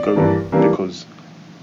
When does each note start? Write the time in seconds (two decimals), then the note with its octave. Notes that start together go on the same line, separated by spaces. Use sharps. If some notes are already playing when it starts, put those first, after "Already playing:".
Already playing: D5
0.16 G2 E3 A#3 D4
0.52 E3 G3 A#3 D4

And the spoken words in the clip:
going because